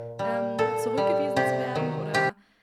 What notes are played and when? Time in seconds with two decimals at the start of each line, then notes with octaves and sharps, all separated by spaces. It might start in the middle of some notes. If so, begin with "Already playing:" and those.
Already playing: A#2
0.19 G3
0.58 A#2 A4
0.98 G3
1.36 C3 G4
1.75 D#3 F#3
2.14 C3 G4